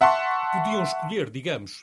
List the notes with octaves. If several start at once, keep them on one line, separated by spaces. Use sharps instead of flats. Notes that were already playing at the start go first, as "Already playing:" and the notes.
E5 F#5 A5 C6 C#6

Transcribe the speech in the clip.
podiam escolher, digamos.